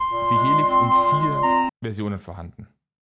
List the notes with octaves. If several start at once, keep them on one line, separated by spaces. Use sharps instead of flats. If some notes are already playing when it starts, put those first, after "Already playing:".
Already playing: C6
A#2
G#3
A#2
C4
A#2
G#3
A#2
C4 A#5